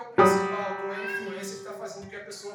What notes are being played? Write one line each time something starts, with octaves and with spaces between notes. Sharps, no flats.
F#3 G3 D#6